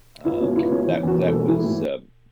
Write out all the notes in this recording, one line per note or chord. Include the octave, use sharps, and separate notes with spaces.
C#2 E4
B2 C#4
C#2 E4
B2 C#4
E3
E2 F#4
E1
A4
E1
E3 E4
A2